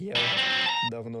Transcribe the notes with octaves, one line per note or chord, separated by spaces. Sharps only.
E3 G3
F#3 C4
A5 A#5